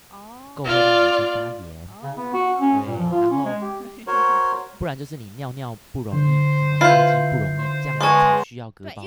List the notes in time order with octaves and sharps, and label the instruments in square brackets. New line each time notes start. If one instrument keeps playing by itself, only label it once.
[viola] F4 D5
[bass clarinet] C#3
B3
F#4
C#4
A#2
F3
F4
C#4
G#3
G4
[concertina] F#4 A#4 C5 C#5
[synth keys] D3 [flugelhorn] C5
[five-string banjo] E4 F4 B4 [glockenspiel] G6 C7
[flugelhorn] C5
[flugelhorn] G#3 [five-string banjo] B3 C#5 [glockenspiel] A5 C6